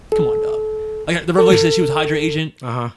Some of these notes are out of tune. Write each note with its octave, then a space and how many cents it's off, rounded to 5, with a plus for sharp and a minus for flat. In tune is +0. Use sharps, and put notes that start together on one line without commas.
A4 -30
A4 +35